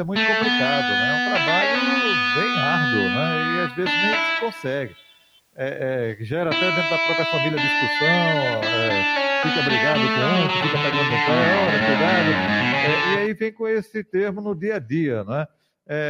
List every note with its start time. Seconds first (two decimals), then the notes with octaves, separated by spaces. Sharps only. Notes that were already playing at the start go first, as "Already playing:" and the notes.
0.16 A3
0.42 B3
1.35 E4
1.48 D4
1.61 C#4
1.75 B3
3.86 D4
4.13 E4
6.52 E4
7.57 D4
8.63 E4
8.90 D4
9.16 C#4
9.43 B3
9.69 A3
9.95 A3
10.21 G#3
10.36 F#3
10.49 F#3
10.62 D3
10.75 D3
10.93 D3
11.10 D3
11.28 B2
11.41 G#2
11.54 F#2
11.68 G#2
11.81 A2
11.94 G#2
12.08 A2
12.21 G#2
12.34 F#2
12.48 G#2
12.60 B2
12.74 C#3
12.87 D3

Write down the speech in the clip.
é muito complicado, né? É um trabalho bem árduo, né? E às vezes nem se consegue. É, é gera até dentro da própria família discussão, fica brigado com um, que fica pegando no pé, olha, cuidado. e aí vem com esse termo no dia a dia, né?